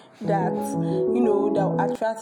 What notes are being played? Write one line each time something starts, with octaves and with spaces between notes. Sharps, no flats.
E3
G#3
C#4
E3
F#3
A3
C#4
E4
E3
B3